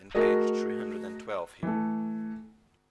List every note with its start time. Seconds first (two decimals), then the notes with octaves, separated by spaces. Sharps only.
0.15 A3 F#4 G#4 A#4 D#5
1.63 E3 A3